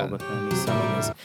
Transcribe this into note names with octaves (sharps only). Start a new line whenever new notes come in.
G4 C#5
C3 F#3
A2 D3 G3 A#4 E5